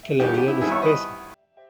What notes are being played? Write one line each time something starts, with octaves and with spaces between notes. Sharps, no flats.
E2 C#3 E3 G3 B3 G4
G4
E4
G2 D#3 G3 B3 E4 G#4
C#5 E5
B4 D#5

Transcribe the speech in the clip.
que la vida nos pesa.